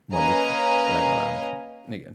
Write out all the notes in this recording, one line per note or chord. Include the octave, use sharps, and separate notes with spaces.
A#3 C#4 B4 D#5 G#5 A#5